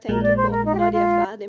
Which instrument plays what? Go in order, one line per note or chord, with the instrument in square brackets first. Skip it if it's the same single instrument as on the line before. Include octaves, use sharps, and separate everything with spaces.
[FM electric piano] A#1 A#2 G#3 [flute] A#4
[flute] D5
C5
A#4
D#4
G4
F4
F4